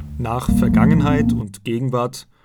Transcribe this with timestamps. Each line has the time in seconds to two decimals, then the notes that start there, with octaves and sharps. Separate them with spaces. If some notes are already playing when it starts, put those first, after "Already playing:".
Already playing: D2 D3
0.48 C2 A#2 G3 A#3
0.68 G3
0.73 F3 A3
0.98 D4
1.08 C4
1.19 A#3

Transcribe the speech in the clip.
Nach Vergangenheit und Gegenwart